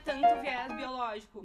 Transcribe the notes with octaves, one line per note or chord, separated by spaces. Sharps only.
G#5
C#4 F4 A#4 F5
G5
G#5
A#5
D#4 G#5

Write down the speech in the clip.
tanto viés biológico.